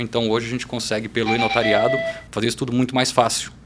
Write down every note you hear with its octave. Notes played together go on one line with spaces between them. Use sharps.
G5
G5
G5
E5